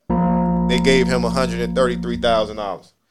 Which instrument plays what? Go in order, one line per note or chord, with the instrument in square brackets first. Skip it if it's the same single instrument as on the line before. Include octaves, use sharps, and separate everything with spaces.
[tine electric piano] A#1 F3 A#3 F5 A#5 B5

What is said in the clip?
They gave him one hundred and thirty-three thousand dollars.